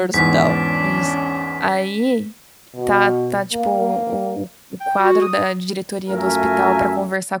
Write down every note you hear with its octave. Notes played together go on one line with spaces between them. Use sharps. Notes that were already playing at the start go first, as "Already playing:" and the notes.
E2 G#2 C#4 D4 B6
B2
A#3
A#3
G5
F#4
D#6
F#2 A3 F4 A#4 E5 G#5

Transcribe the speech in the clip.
é. do hospital. Isso. Aí tá, tá tipo, o, o quadro da diretoria do hospital para conversar